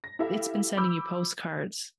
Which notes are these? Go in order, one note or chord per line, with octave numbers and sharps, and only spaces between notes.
A#6
E4 G4 A4 E5 F5
B5 D6 E6 G6